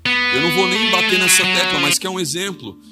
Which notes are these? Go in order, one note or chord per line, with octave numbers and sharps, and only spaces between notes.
B3
A3
G#3
F#3
F#3
F3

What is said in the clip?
Eu não vou nem bater nessa tecla, mas que é um exemplo.